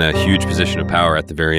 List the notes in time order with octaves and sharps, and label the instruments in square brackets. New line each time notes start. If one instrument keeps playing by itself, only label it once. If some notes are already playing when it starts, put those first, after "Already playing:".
[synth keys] F2 A#2 G3 G4 A#6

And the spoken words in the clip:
a huge position of power at the very